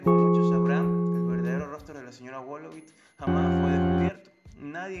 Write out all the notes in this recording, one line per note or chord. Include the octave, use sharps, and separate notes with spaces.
F3 G#4 C#6
F2 F3 C#4 G4 F#5